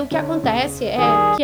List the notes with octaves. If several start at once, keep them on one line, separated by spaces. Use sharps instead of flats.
D3 C#4
C#3
D#3 G3 G#4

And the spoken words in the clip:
o que acontece é que